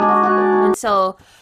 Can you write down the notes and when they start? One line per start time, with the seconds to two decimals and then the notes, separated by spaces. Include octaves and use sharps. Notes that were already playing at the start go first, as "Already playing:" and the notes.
Already playing: F#3 G#3 D4 D#4
0.08 F#4
0.23 F#4
0.38 D5
0.53 D#4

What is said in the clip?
And so